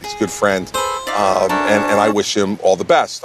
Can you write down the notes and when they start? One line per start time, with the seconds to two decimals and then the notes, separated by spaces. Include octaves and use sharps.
0.04 G#4
0.74 G#4 A4 B4 C5
1.07 D#4 F4 D5 E5 F5 D6
1.49 C#4 D4 F#4 A4 A#4 C#5 E5 A5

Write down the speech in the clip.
He's a good friend. Um, and, and I wish him all the best.